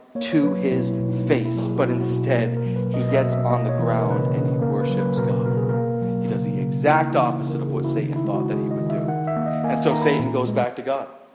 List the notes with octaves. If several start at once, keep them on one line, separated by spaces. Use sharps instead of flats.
A#3 C#5
C#5
F#3 B4
B2 E4
E4
B2
D#4
A#3 E4
E4
F#3
G#4
F#4
B2 E4
F#4
B2
A#3 A#4
A#4
F#3
B4
B2 D#5
D#5
E5
B2
E5
A#3 D#5
C#5
E3
B4
A#4
C#3 B4
C#3
A#3 A#4
B4
F#3
B4
B2 A#4
B2 A#4
G#4
A#3 A#4
F#3
C#3
C#3
A#3 E4
D#4
E3 E4
C#3
A#4
G#4
C#3 F#4
E4
D#3 D#4
E4
G#3
F#4
G#3 G#4
D#5
D#3
E5
D#3 F#5
E5
A#3
D#5
A#3 G#5
D#3 A#5
B5
A#2
G#3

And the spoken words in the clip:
to his face. But instead, he gets on the ground and he worships God. He does the exact opposite of what Satan thought that he would do. And so Satan goes back to God,